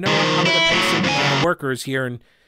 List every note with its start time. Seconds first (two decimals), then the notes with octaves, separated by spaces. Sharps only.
0.07 D#3 F3
0.46 E4
0.72 A2 F#3
1.04 F2 G#5
1.17 F#2 C#3